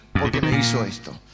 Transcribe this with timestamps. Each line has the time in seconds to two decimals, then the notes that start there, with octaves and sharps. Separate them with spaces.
0.15 F2
0.24 A2
0.34 A#2
0.43 D#3
0.52 A#2